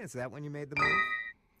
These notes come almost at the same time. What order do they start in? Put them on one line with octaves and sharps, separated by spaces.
D7 D#6 B6 A#6